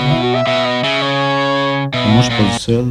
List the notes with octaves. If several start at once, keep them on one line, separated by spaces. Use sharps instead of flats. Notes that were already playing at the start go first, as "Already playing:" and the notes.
Already playing: B2
E4
F#4
E5
B2 E5
D#5
C#3 E5
C#5
B2 E5
F#5
A#2 F#5